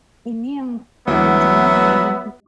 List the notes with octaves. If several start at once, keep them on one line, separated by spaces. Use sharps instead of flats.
D2 E3 F#3 B3 E5